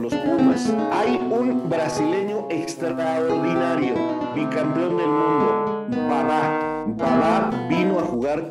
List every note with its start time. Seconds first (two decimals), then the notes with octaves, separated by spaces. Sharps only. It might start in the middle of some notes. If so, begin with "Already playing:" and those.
0.12 C#3 D4
0.26 C#4
0.39 C4
0.52 B3
0.65 C#3 A3
0.79 D#4
0.92 F4
1.06 F#4
1.18 C3
1.71 B2 G4
1.97 G#4
2.24 C#3
2.77 C3
3.30 C3 G#4
3.56 G4
3.82 B2 F#4
3.96 E4
4.09 D#4
4.21 D4
4.34 C3 A3
4.87 D3
5.40 G#3
5.67 G#3
5.92 D#3 B3
6.99 E3 A#3
7.06 B3
7.14 A#3
7.25 A3
7.51 F3 B3
7.72 E4
7.77 D#4